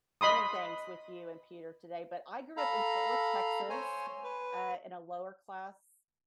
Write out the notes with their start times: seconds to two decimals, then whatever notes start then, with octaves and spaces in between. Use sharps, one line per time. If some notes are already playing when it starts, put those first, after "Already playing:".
0.21 D#5 B5 C6 D#6
2.57 A4 F5 A#5 B5
3.70 C5 C#5 G#5
4.24 B4